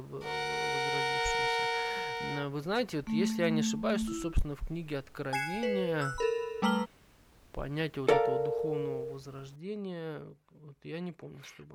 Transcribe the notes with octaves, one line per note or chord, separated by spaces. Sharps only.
A#4 F#5
A3
E4
G#5 F#6 G#6 C7 C#7 E7
B4
E6 F#6
A4 A#4 B5
G3 A3 B4 A#5 F6 G7
A4 A#4 D5 F5